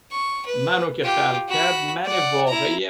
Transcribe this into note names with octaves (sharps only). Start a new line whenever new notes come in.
C#6
B4
F4 G4
F#4 B5
D5 F#5
E4 A#5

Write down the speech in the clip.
منو که خلق کرد من واقعی